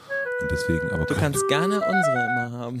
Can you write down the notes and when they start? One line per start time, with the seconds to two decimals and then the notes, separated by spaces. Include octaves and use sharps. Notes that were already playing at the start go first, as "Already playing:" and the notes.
0.10 C#5
0.25 B4
1.34 G4
1.81 E5
1.93 F#5
2.03 E5
2.15 F#5
2.27 F#5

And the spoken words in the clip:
Und deswegen, aber Du kannst gerne unsere immer haben.